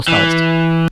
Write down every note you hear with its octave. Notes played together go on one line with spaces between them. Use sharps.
E3